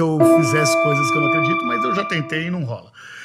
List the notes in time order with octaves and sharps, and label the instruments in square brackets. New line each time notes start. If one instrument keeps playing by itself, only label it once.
[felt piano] E4 [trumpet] D6